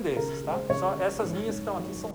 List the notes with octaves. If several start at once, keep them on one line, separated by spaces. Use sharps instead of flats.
C#3 A#4
G#3
C5
C#3 C#5
C#3
G#2
G#2
F#3